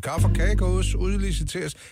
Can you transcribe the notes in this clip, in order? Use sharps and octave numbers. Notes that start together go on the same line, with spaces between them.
G1